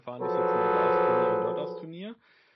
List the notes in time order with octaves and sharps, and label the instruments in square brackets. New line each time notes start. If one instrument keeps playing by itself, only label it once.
[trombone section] F3 F#3 G#4 A4 B4 C5